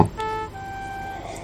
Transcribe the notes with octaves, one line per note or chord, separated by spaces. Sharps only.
A4
G5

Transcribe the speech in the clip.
Hein.